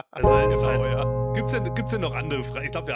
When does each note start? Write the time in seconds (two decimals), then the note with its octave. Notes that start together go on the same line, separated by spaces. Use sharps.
0.23 A#1 B2 G#3 C5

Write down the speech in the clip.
also genau, ist halt, ja. Gibt's denn, gibt's denn noch andere Fragen? Ich glaube, wir